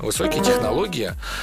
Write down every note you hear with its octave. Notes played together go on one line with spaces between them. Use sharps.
D#4
D#3
G3
B3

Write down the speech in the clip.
Высокие технологии